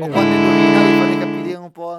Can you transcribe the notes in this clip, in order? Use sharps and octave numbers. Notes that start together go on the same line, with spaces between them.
D3 G#3 E4